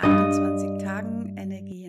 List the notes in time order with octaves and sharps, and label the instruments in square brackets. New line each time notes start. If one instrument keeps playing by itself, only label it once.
[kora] G2 D#5